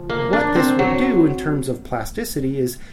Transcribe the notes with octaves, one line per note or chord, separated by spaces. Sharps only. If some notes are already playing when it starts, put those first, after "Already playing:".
Already playing: F3
A#3
D4
C4
F#3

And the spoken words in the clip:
what this would do in terms of plasticity is